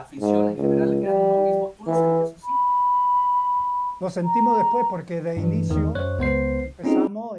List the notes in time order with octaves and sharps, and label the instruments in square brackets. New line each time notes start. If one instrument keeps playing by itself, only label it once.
[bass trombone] G#2
C#2
G3
E3
[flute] B5
A#5
[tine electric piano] G2 E3
E2 D#3
F#2 C5 C#5 F#6
C#2 B3 C5 C7
C4 C#4 D#4 F4 G#4